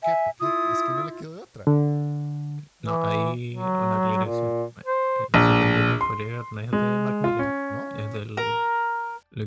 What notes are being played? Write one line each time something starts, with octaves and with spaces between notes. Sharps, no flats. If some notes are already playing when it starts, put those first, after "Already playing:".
E5 G#5
E4 F4 D#6
D3
E3
F#3
A#2
C5
A#1
C6
G#3
F4
C#4
A#4